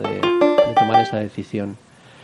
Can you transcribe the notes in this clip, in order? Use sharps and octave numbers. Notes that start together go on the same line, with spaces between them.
A4
F4
D4
D5
G4
G4